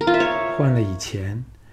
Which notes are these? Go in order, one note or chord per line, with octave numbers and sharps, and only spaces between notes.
A#4
F4
E5
C#5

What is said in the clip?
换了以前，